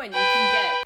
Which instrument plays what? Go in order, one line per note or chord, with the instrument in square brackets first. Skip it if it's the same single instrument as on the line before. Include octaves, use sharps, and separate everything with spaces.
[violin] B4 G5